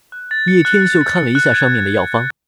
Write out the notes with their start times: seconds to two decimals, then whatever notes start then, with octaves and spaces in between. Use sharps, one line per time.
0.12 F#6
0.31 A6
0.48 C#7
0.65 F#6
0.82 F#6
1.01 A6
1.18 C#7
1.35 F#6
1.54 G#6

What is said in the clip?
：“叶天秀看了一下上面的药方，